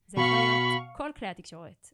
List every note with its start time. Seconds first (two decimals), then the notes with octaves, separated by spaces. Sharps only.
0.17 B2 F5 B5 C#6